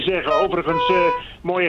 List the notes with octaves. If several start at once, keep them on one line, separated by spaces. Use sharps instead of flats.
D#5
B4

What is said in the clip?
zeggen. Overigens, uh, mooie